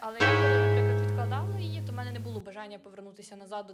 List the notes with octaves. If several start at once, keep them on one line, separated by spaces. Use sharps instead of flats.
G#2 E4 C#5 G5 G#5 B5